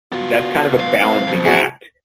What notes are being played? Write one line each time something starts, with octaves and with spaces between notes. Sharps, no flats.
B3 F4 F#4
F5
C4 E4 B4
F2 B2 C5
E4 F#4 G#4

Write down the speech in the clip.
That's kind of a balancing act.